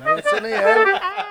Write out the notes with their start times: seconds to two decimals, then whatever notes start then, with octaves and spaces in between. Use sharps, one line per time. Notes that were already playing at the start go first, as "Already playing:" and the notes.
0.06 D#5
0.25 D5
0.65 A4
0.75 A4
0.85 G4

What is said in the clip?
Aí adicionei ela.